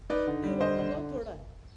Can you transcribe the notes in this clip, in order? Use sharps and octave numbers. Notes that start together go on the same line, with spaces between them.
D#4 B4 D5
D3
G3
D3 C5 D#5
D3
D3